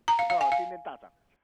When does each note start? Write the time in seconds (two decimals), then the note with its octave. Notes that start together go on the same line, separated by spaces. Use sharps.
0.08 A#5
0.19 F5
0.30 F5
0.41 G#5
0.52 F5